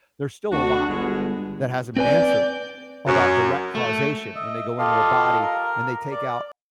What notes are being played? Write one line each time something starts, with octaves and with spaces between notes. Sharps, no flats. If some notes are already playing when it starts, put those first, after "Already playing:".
D2 D4 F#4
G1 B2 G#3
C4 B4 D5 G#5 G6
F#2
A3
D#5 E5
F4 G4 A4 D#5 F5
A#4
D5